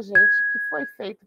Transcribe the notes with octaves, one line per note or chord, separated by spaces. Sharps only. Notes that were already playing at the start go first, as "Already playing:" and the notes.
G#6